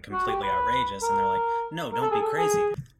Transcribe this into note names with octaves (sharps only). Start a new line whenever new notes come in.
F#4
G4
B4
A#4
A#4
A4
G#4
A4
G#4